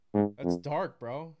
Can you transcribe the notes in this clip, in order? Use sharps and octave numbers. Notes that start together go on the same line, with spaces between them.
G#2
F2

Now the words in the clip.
that's dark, bro.